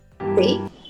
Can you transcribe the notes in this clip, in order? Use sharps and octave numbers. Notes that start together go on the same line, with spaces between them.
G2 E3 A#3 G4